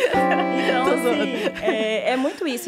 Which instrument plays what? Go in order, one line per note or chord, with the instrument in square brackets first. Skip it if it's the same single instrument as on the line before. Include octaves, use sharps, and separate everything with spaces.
[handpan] F#3 C5 [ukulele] C#4 D4 G4 [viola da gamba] E4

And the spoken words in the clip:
Então, assim, é, é muito isso.